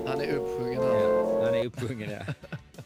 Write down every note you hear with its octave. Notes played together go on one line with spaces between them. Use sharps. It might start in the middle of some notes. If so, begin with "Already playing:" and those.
Already playing: F#2 C#3 F#3 A#3 F4 A4
F#4 A#4
F2 D#3 F#3 A3 A4 C5
A#4 C#5